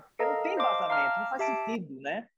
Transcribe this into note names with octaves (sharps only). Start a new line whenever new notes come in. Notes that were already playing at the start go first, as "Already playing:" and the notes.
A4 A#4 D#5 F5 A#5
C5 D#5 F5 A5 C6 D6
E5 F5 A5 A#5 D6 F6
G4 E5 A5 D7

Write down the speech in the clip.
Porque não tem embasamento, não faz sentido, né?